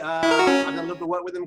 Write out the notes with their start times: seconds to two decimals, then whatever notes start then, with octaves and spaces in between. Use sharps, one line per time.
0.23 E4
0.31 A#4
0.39 F#4
0.47 C#4